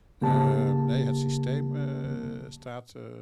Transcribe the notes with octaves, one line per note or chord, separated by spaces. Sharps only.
C#3 A#3 G4 A5